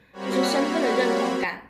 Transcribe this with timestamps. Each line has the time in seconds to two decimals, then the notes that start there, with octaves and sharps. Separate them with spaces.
0.13 G3 A#3 C4 F#4 C#5 B5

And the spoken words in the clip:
就是身份的认同感。